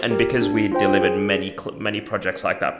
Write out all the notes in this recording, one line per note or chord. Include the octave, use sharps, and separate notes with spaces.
G4 A#4
D4
F4 C5 G5
G#4